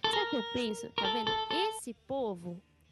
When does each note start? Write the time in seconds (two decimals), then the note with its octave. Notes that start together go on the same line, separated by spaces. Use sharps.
0.04 A4
0.13 A#4
0.98 A#4
1.05 A4
1.27 A4
1.51 A4